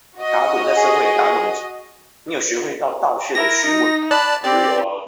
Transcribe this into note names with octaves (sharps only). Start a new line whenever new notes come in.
F#4 D#5
G#4
E4 A#4 A#6
D#4
D5 A5 B5 F#6
C4 G4 D5